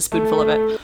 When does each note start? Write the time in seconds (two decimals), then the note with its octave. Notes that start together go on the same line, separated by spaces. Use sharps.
0.12 A3
0.38 A3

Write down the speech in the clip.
spoonful of it.